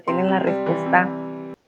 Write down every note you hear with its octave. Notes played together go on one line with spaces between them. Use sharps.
C3 C6
C3
G3
E3
C3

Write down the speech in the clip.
tienen la respuesta